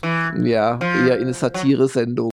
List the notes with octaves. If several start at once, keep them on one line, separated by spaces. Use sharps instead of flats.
E3
F3
F#3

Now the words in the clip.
ja, eher in 'ne Satiresendung.